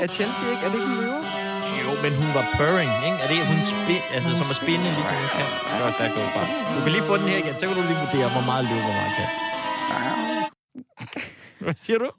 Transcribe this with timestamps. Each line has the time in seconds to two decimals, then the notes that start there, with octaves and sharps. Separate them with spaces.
0.08 F#3
0.20 A3
0.24 G3 F#5
0.74 F#5
1.23 G3 E5
1.62 G3
1.72 A3 C5
2.22 D#4 F#5
2.68 G4
2.72 F#4 E5
3.21 G4 D#5
3.29 F#4
3.37 G4
3.70 E4 C5
4.20 E4
4.40 F#4
4.45 E4
4.69 D#4 B4
4.83 C4
4.93 D#4
5.08 D#4
5.18 E4 D#5
5.35 E4
5.43 F#4
5.68 G4 E5
5.92 G4
6.17 D#4
6.41 C4
6.66 D#3
7.15 E5
7.65 F#3 F#5
8.09 F#3
8.14 G3 G5
8.27 A3
8.34 B3
8.39 A3
8.64 D#4 A5
8.73 C4
8.80 D#4
9.08 D#4
9.13 E4
9.38 E4
9.53 C4
9.63 D#4 B5
9.77 C4
9.87 D#4
10.12 A5